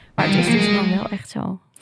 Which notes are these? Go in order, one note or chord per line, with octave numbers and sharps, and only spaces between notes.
D#3
G3
F3
A#3
G#3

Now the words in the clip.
maar het is dus gewoon wel echt zo.